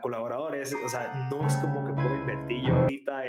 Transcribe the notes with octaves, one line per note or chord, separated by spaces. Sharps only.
A#5 D6 D#6 G6 C7
A4 F#5
C#3 G3 A3
C#2 E4 B4 C6 G#6 D#7
F1 E2 C3 G#3 A3 F#4